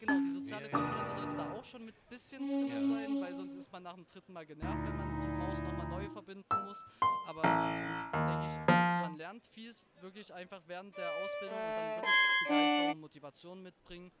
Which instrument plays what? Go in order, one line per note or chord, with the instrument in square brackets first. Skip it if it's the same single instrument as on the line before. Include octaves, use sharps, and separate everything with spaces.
[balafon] C#4
[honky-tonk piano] F1 D#2 D4 D#6
[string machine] C#4
[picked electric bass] D2 [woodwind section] A#2 D#4 E4
[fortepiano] E6
C6
A1
D#2
F3
[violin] D5
A3
C6 G#6
D4 F#5